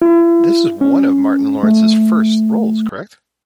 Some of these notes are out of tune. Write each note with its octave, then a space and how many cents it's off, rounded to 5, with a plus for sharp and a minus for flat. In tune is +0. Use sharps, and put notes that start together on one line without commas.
E4 +40
C#4 +0
A3 -10